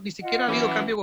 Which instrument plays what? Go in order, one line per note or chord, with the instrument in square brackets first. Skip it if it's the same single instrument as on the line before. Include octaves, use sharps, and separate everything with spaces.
[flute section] F4 D#5 F#5
[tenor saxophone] E3 [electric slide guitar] C#4 F#4 [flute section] B5 D6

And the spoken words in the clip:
ni siquiera ha habido cambio de